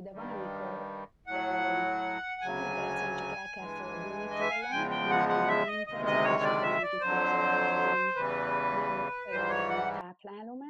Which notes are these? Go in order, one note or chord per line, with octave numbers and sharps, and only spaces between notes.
G2 D#3 G3
A2 F#3 F#5
D2 C#3 F#3 G#5
G2 E3 G#3
D#5
E5
F5
F#5
E2 C#3 F3 G#3 G5
G5
F#5
F#5
E5
D#5
D2 C3 D#3 G#3 D#5
D#5
C#5
D5
E5
D5
F2 D3 F#3 C5
E2 C#3 E3 G3 B4
G#2 E3 G3 C5
C#5
F#5